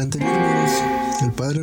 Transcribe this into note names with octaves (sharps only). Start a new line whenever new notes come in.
A#3 C4 F#4 G4 G#5